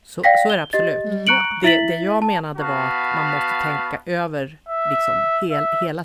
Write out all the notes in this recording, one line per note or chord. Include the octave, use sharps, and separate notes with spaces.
D5 F5 G5 A#6 B6
G7
G4 D#5 A6
A#5 C#6 F#6 C#7 D7 F#7
E4 E5 A6 B6 F#7
A5
B3 F#4 F5 A5 B5
E5
E5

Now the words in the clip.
Så, så är det absolut. Mm. Ja. Det, det jag menade var att man måste tänka över liksom hel, hela